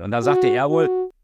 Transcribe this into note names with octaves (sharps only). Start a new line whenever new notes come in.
F#4
F#4